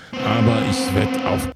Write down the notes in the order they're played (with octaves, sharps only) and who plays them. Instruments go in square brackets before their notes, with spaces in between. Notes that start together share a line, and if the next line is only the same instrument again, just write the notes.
[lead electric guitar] B3 C4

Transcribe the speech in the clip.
Aber ich werde auf